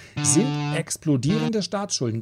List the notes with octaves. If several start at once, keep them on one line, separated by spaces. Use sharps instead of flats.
D3
D#3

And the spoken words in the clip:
sind explodierende Staatsschulden.